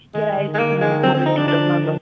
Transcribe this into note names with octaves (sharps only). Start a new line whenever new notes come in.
D#3 G#3
D3
D#3
G#3
D#3 A#3
D3
D#3 G#3
D#3
D3 F3 C4
C4
D#4
D4
D3 F3 D4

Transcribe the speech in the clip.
siquiera esos momentitos nos los